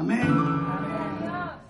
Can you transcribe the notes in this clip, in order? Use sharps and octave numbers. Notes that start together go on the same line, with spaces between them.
D2 C#3 E3 F#6
E6
D6
E6